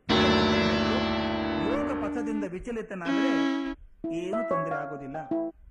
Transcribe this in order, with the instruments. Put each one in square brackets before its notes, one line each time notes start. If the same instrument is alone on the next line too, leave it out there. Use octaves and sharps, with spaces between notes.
[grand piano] G1 D#2 F#3 [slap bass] A3 [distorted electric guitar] D4 [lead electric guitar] E4
[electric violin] C#4 E4
[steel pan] E4
E5
C#5
F5
G5
E4